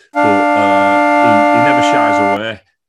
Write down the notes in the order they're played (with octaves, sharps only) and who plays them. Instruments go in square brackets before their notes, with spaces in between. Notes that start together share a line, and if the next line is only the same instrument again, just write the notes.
[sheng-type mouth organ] D4 F5